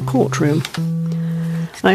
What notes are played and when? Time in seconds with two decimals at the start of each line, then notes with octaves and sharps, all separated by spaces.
0.01 C3
0.77 E3